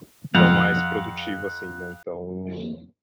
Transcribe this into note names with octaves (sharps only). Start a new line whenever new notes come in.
F2 F5 F#5